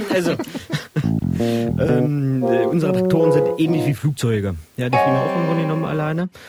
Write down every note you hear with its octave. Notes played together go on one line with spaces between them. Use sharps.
A1
F1
A#2
E1
B2
A#3 F4 G4 C5
F#3
F3 G#4 B4
B2 F#3 D#4 F4
F#3 G3 C4 C#5 D#5 F#5 G#5